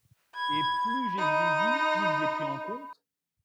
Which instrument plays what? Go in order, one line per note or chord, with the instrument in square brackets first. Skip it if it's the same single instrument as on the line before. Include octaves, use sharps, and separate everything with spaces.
[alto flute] B5 [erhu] G#6
[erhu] D#4